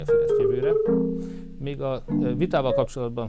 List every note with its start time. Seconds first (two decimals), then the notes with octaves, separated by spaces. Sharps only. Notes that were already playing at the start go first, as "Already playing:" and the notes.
Already playing: D3
0.08 A#4
0.29 G#4
0.40 G4
0.63 G#4
0.70 A4
0.86 F3 G#3 C4 A#4
2.08 D3 G3 A#3 D4
2.70 C#5